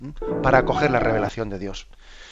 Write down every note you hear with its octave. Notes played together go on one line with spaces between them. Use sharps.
A4
A1 A2 E3 A3 D4 B4
F#4
F#5
A1 A2 E3 A3 D4 E5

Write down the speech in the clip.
para acoger la revelación de Dios.